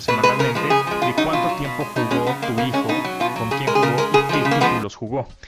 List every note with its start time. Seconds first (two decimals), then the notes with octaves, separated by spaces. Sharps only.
0.08 B2 B4
0.23 G#3 B4
0.39 C#3 A#4
0.55 F3 G#3
0.70 C#3 G#4
0.87 F3 G#3
1.02 B2 F4
1.17 F#3 D#4
1.33 B2 F4
1.49 F#3
1.65 B2
1.80 G#3
1.96 B2 D#4
2.11 G#3 C#4
2.26 C#3 B3
2.42 G#3 A#3
2.58 C#3 A#3
2.73 G#3 C#4
2.89 B2 D#4
3.05 F#3
3.20 B2 F4
3.36 F#3
3.51 C#3 G#4
3.67 G#3 A#4
3.75 G#4
3.82 C#3 A#4
3.98 G#3 A#4
4.14 C#3 G#4
4.29 F3 G#3
4.45 C#3
4.51 A#3
4.61 F3 G#3 B3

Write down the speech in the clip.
semanalmente, de cuánto tiempo jugó tu hijo, con quién jugó y qué títulos jugó.